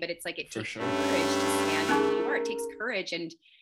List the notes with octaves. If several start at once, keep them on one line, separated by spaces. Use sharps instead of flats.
G2 A3 C#4
C#4 D#4 G#4 A#4